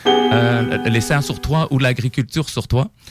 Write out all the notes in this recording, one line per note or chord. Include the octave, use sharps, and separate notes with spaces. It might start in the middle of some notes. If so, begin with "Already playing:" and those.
B3 G4 G#4 F#5 G7